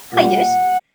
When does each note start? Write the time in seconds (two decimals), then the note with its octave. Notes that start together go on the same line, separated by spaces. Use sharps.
0.11 A#2 G3 F#5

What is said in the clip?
Hayır.